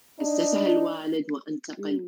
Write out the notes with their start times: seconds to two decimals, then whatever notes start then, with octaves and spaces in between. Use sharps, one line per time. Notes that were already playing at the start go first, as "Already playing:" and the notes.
0.19 D4 D#4